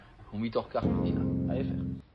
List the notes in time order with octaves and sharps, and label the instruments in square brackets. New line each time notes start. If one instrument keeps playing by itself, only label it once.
[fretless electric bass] C2 F2 G#2 A#3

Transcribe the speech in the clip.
ומתוך כך מדינה. ההפך.